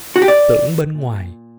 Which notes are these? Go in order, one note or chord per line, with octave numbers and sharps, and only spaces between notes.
F#4
G4
D5